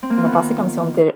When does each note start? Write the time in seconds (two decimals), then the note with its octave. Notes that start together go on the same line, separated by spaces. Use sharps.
0.03 C4
0.10 A#3
0.17 F4
0.25 B3
0.32 D#3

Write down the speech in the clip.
on a passé comme si on était